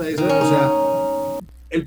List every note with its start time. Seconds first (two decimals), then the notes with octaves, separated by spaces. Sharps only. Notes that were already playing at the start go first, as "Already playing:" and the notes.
0.18 D#3
0.29 C#4
0.41 D#4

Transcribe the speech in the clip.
a esa, o sea, el